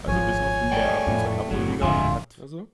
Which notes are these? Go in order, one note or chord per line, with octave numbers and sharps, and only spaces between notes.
G#1 F3 C#5 G#5
A3 D5 G5
F2 A2
F#1 A2 F#3
D1 F2 G#2 D3 F4 E5 G#5